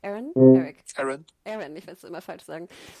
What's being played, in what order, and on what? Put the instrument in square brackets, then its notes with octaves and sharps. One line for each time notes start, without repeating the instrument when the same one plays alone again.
[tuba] C3